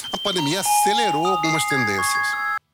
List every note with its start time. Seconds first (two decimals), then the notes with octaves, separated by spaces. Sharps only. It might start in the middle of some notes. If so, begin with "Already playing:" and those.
0.04 G7
0.38 A#5
0.66 G#5
0.98 F7
1.25 D#6
1.43 C7
1.70 G#6
1.99 C#6
2.15 G#6
2.33 E6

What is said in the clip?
A pandemia acelerou algumas tendências